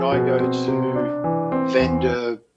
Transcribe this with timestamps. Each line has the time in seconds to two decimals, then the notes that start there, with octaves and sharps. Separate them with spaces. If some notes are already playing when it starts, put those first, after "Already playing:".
Already playing: F3 G#4
0.12 B2
0.40 C4
0.68 C3
0.95 D4
1.24 E3
1.52 C4
1.80 E2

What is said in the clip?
I go to vendor